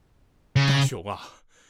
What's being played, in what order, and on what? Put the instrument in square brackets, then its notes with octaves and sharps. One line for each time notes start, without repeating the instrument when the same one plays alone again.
[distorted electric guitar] C#3